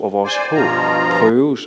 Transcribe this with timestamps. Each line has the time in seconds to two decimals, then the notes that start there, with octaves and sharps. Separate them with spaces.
0.25 C5 D5 G#5
0.55 G2 B2 F3 F4 A#5